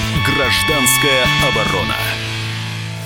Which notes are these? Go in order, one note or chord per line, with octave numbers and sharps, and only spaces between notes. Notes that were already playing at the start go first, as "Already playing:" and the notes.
A5 C#6